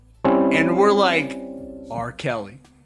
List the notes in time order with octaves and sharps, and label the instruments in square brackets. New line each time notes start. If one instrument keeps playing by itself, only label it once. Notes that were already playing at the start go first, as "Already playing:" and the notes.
[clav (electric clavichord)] G3 C4 C#4 E4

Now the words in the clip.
And we're like, R. Kelly.